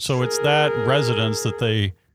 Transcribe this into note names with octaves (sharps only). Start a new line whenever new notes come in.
G#4 A#4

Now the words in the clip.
So it's that residence that they